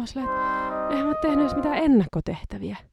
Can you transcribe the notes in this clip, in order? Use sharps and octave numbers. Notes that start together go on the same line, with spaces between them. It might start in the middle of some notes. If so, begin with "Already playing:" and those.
G3 C4 D#4 C5
D#5
C4 F4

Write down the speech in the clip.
Mä oon että eihän mä tehnyt edes mitään ennakkotehtäviä.